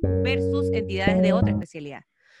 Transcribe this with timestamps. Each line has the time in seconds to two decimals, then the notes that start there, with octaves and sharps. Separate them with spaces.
0.03 F#2
1.07 F#3
1.42 G#2